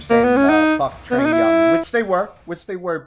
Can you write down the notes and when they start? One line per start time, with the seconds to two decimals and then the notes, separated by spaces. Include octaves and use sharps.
0.10 A#3
0.24 B3
0.37 C#4
0.50 D#4
1.11 B3
1.18 C#4
1.26 D#4
1.32 E4